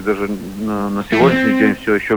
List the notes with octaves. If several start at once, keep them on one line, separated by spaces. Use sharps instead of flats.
A3
F3
C4